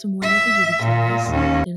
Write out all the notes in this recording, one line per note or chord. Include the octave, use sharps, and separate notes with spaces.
E5
A#2
D#2 C#4